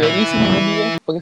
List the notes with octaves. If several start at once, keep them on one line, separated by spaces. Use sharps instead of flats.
E3 E4